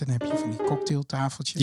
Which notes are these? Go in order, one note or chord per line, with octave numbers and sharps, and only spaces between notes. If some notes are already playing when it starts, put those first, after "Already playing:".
D4
D#4
G#4
G4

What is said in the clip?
En dan heb je van die cocktailtafeltjes.